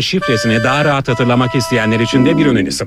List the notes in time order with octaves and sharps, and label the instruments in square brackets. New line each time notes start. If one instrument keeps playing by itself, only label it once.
[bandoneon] D5 D6 G6
E5 B5
[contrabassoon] C#2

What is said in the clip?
şifresini daha rahat hatırlamak isteyenler için de bir önerisi